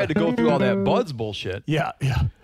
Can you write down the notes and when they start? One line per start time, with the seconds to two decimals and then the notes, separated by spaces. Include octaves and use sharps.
0.16 G#3
0.27 B3
0.38 A#3
0.49 F3
0.60 G3